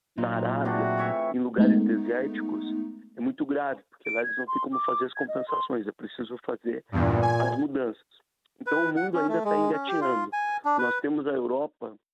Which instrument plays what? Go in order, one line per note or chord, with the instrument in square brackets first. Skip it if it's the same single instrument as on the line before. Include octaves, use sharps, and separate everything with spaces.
[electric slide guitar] A#2 F#3 D#4 [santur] F4
[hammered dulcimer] A2 D4 [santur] C4 G#4 B4 [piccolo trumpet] F#4
[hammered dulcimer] E3 C#5 E5
[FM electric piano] G#3 A3 B3 D#4
[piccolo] D7
G#6
C6
D6
G#6
D#5
C6
[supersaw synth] E2 G2 [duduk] A#2
[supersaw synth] G#5
[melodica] B4
F#5
C#4
A3
G#3
C#4
G4
F4
G#5
D4
B4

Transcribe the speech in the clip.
na Arábia, em lugares desérticos, é muito grave, porque lá eles não têm como fazer as compensações, é preciso fazer as mudanças. Então o mundo ainda está engatinhando. Nós temos a Europa